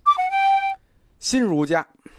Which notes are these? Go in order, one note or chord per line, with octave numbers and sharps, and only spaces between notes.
D6
F#5
G5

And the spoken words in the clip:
新儒家，